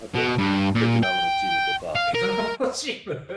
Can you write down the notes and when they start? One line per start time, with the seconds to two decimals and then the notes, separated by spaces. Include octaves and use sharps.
0.15 B2
0.38 G2
0.75 A#2
1.03 G5
1.95 F5
2.14 A#4